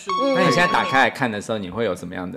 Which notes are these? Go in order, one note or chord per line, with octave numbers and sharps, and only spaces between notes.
C#6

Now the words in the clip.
那你现在打开来看的时候，你会有什么样的？